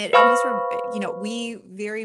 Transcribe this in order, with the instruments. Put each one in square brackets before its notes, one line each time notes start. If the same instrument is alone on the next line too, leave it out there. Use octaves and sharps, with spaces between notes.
[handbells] B4 C5 F5 B5 C#6 F6